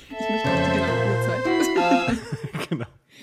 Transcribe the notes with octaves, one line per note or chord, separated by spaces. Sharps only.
A4 E5
F2 A#2 C#3 C5
A#2 A#3
E4 F#4 B5 C7
F3 F5 G#5 A5 E6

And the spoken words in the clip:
Ich möchte auch die genaue Uhrzeit. genau.